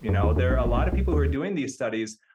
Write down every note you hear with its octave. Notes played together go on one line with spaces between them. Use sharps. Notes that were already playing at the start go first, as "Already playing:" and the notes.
F#2
D#2
F2
A#1
F#1
B1
C2
D#2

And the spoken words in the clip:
You know, there are a lot of people who are doing these studies